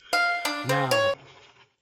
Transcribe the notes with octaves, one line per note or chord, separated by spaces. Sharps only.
F5
D4
C4
C#5